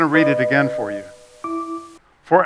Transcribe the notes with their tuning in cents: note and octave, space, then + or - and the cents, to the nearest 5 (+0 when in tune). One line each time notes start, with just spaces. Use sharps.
B4 +0 D#5 -35
E4 +0 D6 -5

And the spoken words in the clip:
to read it again for you. For